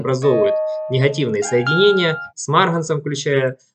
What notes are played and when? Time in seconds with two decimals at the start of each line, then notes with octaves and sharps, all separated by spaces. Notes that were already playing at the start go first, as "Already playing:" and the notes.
0.22 C#5 D#5 A5
1.42 F5 G5 G#5
1.67 F6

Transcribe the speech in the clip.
образовывает негативные соединения с марганцем, включая